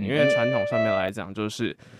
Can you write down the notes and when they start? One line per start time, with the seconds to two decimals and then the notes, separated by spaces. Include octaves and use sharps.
0.16 D5
0.72 E5